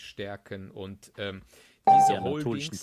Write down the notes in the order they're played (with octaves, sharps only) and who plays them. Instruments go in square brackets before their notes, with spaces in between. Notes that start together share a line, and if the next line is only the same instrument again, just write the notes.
[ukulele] G5